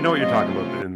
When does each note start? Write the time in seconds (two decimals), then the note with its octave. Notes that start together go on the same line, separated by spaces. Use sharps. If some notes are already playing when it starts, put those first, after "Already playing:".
Already playing: C3 F#3 A3 C#4 F4
0.20 D#5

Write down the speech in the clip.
know what you're talking about in